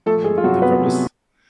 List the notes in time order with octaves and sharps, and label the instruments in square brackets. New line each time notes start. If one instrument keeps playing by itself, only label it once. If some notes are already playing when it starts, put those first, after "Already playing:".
[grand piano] F3 A3 A4
G#3 G#4
F4
C3 F#3 F#4
B3 B4
C3